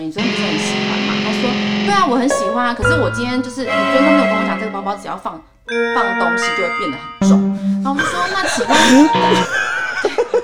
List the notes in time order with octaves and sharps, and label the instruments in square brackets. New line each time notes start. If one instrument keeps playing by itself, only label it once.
[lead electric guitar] F#3 G#3
[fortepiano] C#5
[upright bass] A2 [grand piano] B4 F6
[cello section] G3 C#4 C5 E5
[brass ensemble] A#3 A#4 [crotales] G6 G#6 D7
[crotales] D#6 C7 F#7
[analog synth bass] G3
[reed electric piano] G6
[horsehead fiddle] A#4
[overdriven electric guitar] F#3 B4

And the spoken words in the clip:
你昨天不是很喜欢吗？他说对啊，我很喜欢啊。可是我今天就是你昨天都没有跟我讲，这个包包只要放放东西就会变得很重。然后我就说那请问